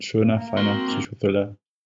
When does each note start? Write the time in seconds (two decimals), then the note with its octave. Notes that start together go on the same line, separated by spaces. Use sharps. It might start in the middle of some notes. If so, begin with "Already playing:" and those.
0.21 G2
0.35 A#3
0.57 F#4 A#4 C6
0.69 C4
0.88 G#2 A#3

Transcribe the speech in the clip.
Schöner, feiner Psychothriller,